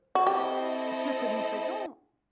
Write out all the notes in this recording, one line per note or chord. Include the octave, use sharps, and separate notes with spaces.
F#4
C4 E4 G4 A4 C5 D#5